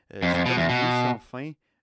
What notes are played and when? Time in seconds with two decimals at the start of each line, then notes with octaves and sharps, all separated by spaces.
0.22 F2
0.34 F2
0.46 B2
0.57 E2
0.69 B2